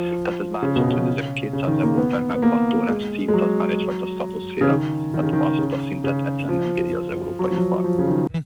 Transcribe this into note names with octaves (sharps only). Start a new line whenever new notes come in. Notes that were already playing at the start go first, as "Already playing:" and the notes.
Already playing: F3
C#3
B2
C#3
C#3
D#3
A#3
B3
B3
A#3
G#3
G#3
F#3
C#3
D#3
D#3
C#3
D#3
C#3
C#3
F3
F#3
F3
F#3
F3
C#3
D#3